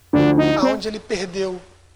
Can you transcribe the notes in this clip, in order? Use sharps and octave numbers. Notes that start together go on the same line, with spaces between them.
D2 D3 F3 D4
D#4
C4